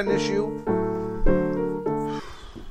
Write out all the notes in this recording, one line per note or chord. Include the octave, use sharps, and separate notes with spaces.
D3 A3 A#4
A2 F#3 A3 A4
D3 F#3 A3 C5
A#4
D3 A3 A4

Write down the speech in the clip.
an issue,